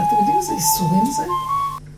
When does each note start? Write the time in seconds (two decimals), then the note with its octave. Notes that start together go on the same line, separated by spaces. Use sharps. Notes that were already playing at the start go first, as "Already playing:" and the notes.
Already playing: G#5
0.47 A5
1.29 C6
1.48 C#6